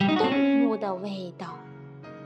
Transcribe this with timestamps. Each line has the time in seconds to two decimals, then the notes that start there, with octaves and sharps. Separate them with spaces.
0.01 G3
0.08 D#4
0.16 F#4
0.24 C4
0.32 C#4